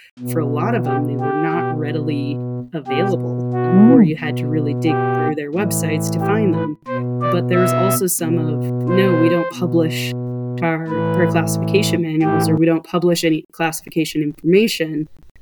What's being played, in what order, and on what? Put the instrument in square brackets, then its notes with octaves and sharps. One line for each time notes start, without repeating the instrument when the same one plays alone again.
[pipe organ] B2
G4
G4
B2
B2 G4
F#4
B2
G4
A2 E3
G4
B4
B2 C5
D5
E5
B2
C5
B2
A2 E3 B4
A2 E3 G4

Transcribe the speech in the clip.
for a lot of them, they were not readily available um, mm. or you had to really dig through their websites to find them. But there was also some of, no, we don't publish our, our classification manuals or we don't publish any classification information.